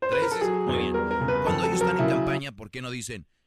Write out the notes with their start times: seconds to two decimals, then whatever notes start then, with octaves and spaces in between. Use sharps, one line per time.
0.02 C5
0.12 B4
0.22 A#4
0.31 A4
0.41 F#3 G#4
0.67 E2
0.94 G3 A#4
1.11 A#4
1.20 C#3
1.28 B4
1.46 F2 A4
1.63 A4
1.72 F#3
1.81 A#4
1.99 C#3 E4